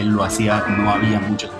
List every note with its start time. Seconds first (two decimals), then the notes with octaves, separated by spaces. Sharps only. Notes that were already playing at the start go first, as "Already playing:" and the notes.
0.22 A3 E4
0.50 D#5 B5 C#6 D#6 F#6 G#6
0.66 F2 D7 D#7
0.93 D2 D4 A#6